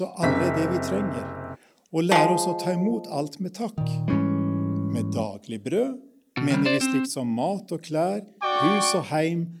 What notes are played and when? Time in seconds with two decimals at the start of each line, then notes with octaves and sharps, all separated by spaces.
0.23 F#1 C3 B6
2.12 F3 G#3
3.78 A#2 D#3
4.08 G#2 E3 G3 G#3 C#4
6.37 B2
6.50 D#3 G3
6.66 C5 D5
6.81 C4
8.43 F#4 D5 G5 C#6 D6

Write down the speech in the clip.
og alle det vi trenger, og lære oss å ta imot alt med takk. Med daglig brød mener vi slikt som mat og klær, hus og heim,